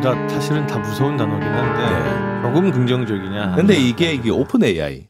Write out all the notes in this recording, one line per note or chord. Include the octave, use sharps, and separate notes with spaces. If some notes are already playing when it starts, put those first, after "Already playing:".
Already playing: D3
G#3
D3
G#3
G#3
D3
D3
G#3
A#4
A#2 A4
A#2
G3